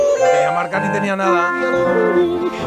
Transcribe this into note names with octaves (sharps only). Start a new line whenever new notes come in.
F5 G5
G#2 D#3 G3 C5 G#5 A5
F4
F3 F#3 B3 D4 F4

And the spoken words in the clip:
tenía marca ni tenía nada.